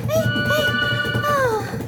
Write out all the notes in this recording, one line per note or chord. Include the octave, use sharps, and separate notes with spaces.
D5 F#6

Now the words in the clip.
哎哎，啊，